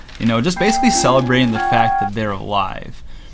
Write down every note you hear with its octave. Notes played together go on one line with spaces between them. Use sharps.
A#3 G5 B5 G6 C7
C#4 D#4 F4 G#5
F#5 G5 A5 C#6 F6 G#6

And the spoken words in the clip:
you know, just basically celebrating the fact that they're alive.